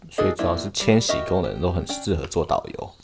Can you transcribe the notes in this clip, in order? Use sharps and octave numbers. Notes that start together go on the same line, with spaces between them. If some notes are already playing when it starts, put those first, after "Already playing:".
D4 G#4 A4 D#5
F3 A#3 D4 E4 G4
G3
F#4 G4 A#4 D#5 E5
G4
C#4 D4 G5